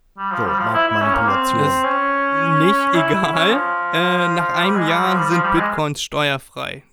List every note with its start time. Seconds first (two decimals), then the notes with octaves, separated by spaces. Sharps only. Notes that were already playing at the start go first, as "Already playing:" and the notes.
0.18 G3
0.32 F3
0.46 G3
0.59 F3
0.74 E4
0.88 E4
1.01 C#4
1.15 A#3
1.28 C4
1.85 C#4
2.95 E4
3.14 E4
3.32 C#4
3.50 F3
4.61 G3
4.75 G#3
4.89 G3
5.03 F3
5.17 G3
5.31 F3
5.44 G3
5.57 G#3